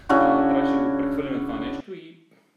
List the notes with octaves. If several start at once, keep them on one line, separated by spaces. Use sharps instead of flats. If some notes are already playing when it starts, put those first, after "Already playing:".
C#3 D4 E4 F#4